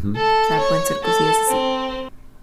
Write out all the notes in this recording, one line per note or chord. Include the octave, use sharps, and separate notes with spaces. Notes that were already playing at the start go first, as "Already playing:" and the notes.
A4
C#5
A4
C4